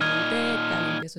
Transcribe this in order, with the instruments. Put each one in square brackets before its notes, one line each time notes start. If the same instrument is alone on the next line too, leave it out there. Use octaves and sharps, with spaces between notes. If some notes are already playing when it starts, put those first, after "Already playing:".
[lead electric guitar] A#2 D#4 [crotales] F6 G#6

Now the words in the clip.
en el TEC, tal, empiezo